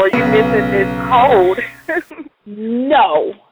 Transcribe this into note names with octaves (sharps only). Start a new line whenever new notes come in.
B1 C#3 B3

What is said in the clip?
Were you missing this cold? no,